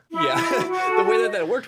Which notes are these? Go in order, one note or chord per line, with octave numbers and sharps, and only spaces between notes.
E4
E4
F#4
F#4
A4
F#4
D#5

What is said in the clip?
yeah. the way that that worked,